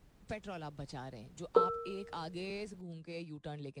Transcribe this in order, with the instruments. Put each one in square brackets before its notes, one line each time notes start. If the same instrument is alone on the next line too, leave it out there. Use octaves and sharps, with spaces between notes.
[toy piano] A#4